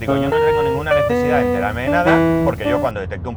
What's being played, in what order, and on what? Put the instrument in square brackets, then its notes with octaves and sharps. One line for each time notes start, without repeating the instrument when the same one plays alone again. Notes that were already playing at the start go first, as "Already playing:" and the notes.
[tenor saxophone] C#3
A#4
D5
B3
D4
E3
D4